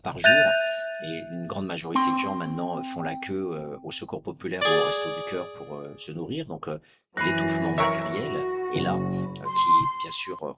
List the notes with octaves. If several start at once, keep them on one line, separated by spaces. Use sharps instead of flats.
E5 F#6 G6 A6 D#7 F7
C4 C6
G#4 D5
F#2 E3 B5 F#6 A#6 C7 D#7
A#4 C#5 E5
F#4
F#1
C6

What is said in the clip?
par jour. Et une grande majorité de gens maintenant font la queue au secours populaire ou au resto du cœur pour se nourrir. Donc l'étouffement matériel est là, euh, qui bien sûr